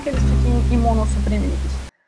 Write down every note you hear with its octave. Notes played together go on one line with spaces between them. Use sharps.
C2 G#3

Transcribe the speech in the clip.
que eles fiquem imunossuprimidos.